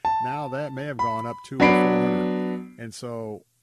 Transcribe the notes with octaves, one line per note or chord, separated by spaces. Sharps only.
A5
B5
F#3 B3 D4 B5 C7 D7